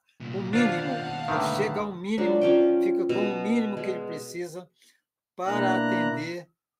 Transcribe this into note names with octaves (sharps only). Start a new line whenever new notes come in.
C2 A#2
D#2 B2 D4 F4 C5 F5 F#5 A5
A2 D3 D#3 B4 E5
F3 F#3 D4
F3 C#4 G5
B2
G#3
B2 A#3 D4 E4 A#5 F#6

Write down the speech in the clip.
o mínimo, ele chega ao mínimo, fica com o mínimo que ele precisa para atender